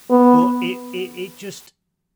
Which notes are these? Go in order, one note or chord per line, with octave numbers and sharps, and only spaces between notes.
B3